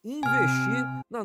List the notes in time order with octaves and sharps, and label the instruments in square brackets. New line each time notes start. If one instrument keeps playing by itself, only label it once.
[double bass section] C3 [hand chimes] G#5 F6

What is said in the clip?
investir na